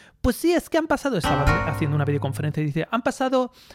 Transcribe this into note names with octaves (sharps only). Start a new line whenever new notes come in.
E1 B2 C4 D4 G4
G#2 F4 F#4 A#4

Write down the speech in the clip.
pues sí, es que han pasado, estaban haciendo una videoconferencia y dice, han pasado